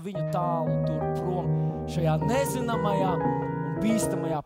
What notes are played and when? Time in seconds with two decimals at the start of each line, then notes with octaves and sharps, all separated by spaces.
0.15 D#3 D#5
0.41 B3 D#5
0.67 D#2 C#5
0.84 D#5
0.93 D#3
1.01 G4 G5
1.18 B3
1.44 D#3
1.70 D#2
1.96 D#2
2.21 C#3 A#4 A#5
2.34 A#4 A#5
2.47 G3 A#4 A#5
2.60 A#4 A#5
2.73 E3 B4 B5
2.90 A#4 A#5
2.99 C#3
3.07 B4 B5
3.20 G#5
3.25 C#3 A#4 A#5
3.42 A#4 A#5
3.51 E3
3.76 C#3 E4 E5
3.89 D#5
4.02 C#3 A#4 A#5
4.15 D#5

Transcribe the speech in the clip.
viņu tālu prom šajā nezināmajā un bīstamajā